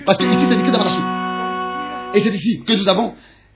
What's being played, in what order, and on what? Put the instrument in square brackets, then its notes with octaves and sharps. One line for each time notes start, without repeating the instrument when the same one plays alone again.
[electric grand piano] F#3 B3 [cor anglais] F#4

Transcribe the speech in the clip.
Parce que ici, c'est écrit dans Malachie. Et c'est ici que nous avons